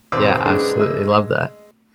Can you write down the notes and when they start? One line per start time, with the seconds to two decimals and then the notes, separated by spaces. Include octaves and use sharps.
0.12 D#2 A#2 C4 B4 D6 E6
0.45 F#2 C#3 G#3 B3 D4 G#4
0.79 G#3 E6